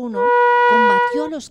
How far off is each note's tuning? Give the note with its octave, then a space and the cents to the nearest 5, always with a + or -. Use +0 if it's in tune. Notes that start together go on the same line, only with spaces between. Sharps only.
B4 -30